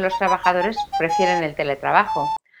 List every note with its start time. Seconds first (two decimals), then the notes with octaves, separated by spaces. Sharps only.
0.11 A#5
0.27 B5
0.44 A#5
0.60 A5
0.77 G#5
0.93 G5
1.09 G#5
2.07 A5